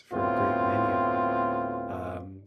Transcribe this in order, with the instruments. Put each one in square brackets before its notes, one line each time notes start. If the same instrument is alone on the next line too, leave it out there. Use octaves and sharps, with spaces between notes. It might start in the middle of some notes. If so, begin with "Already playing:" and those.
[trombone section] D2 A2 B3 C4 F4